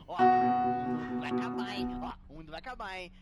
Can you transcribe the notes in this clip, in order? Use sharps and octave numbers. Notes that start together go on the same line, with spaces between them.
B2 F#4
B2
B2
B2
B2
B2
B2
B2